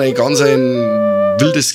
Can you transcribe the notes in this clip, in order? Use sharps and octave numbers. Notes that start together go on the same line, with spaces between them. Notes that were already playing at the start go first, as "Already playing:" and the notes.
G4
B4
C5
B4
A4
C5
D5
C5